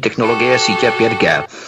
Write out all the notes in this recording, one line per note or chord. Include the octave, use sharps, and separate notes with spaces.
F#4 G4 A4